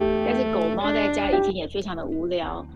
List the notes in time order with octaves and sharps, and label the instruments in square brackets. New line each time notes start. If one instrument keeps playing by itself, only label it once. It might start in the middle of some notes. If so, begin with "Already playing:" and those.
Already playing: [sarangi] A3 [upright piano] G4
[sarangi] D4
[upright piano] G4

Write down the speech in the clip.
但是狗猫在家里一天也非常的无聊。